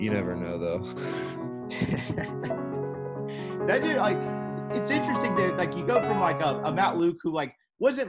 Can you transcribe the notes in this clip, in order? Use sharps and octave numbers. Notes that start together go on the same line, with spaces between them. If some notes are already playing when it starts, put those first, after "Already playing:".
Already playing: F#3
B2 E4
F#3
B2
F#3
C#3 F#4
E4
F#4
C#3
F#4
E4
B2 F#4
G#3
B2
G#3
G#4
C#3 F#4
B3 B4
F#3 E5
C#4 C#5
C#3 G#4
B4
C#3 G#4
B4
C#3 G#3 G#4
F#3
F#4
C#3 G#3 G#4
G#3 B3 B4
C#3 F#4 F#5
G#3
C#3
G#3
B2 G#4 G#5
B5
G#3 C#5 C#6
B5
C#3 C#5 C#6
C#3
C#3
E5
C#3 F#5
G#5
B5
C#3 C#5 C#6
G#3
B2